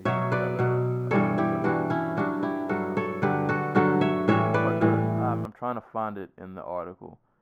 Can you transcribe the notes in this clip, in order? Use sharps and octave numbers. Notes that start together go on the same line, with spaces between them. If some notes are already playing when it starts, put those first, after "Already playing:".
B2 F#3 C#5 E5
B4 D5
B2 F#3
G2 E3 G3 A4 C#5
E4 G4
G2 E3 G3 D4 F#4
C#4 E4
G2 F#3 D4 F#4
E4 G4
G2 F#3 F#4 A4
A4 C#5
G2 D3 F#3 G4 B4
F#4 A4
G2 D3 F#3 F#4 A4
C#5 E5
A2 E3 G3 C#5 E5
B4 D5
A2 E3 G3